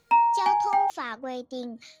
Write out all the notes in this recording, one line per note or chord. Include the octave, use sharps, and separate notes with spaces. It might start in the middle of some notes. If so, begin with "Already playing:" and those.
A#5
G#5
G5